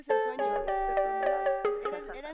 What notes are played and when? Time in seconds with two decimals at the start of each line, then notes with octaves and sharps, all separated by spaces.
0.09 A4 C5
0.39 G#4 C#5
0.56 C#5
0.67 G4 D5
0.97 D5
1.23 C#5
1.26 D5
1.46 C#5
1.65 G#4
1.85 G#4